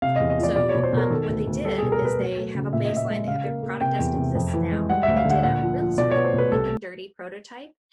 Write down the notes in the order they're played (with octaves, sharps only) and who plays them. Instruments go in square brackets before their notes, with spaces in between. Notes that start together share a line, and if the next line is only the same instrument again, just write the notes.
[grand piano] C3 F5
E2 D#5
D#5
F3
D5
B2 D5
C#5
B2
C5
B2 A#4
D#3 A4
D2
D2
G3 A4
B2 G#4
A#4
B2 B4
F#3
A3
C#3
A#2 E5
D#5
A#2
E5
G#3
C#3 F5
A#3
A#3
C3 G5
E2
C3
F2
E3
G#3
G3 F#5
D2 E5
F5
D3
F#5
A#2 F#5
F3
F3
B2 D5
B3 C#5
C5
B2 B4
C2 A4